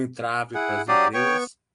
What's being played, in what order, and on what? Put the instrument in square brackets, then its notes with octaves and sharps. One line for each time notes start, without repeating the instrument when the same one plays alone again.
[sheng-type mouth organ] E4 G#4 F#5
[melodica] F#3 G4 D5 [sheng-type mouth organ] D4 F5 D#6
[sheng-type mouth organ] B3 C#6 [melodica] C#5 G5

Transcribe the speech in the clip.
entrave para as empresas,